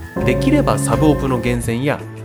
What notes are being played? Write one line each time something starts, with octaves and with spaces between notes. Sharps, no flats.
C#2 C#3 F#3 C#4 C5
C5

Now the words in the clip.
できればサブオプの厳選や